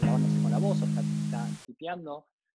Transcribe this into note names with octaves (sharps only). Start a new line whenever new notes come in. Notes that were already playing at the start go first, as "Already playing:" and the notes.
D#3 G#3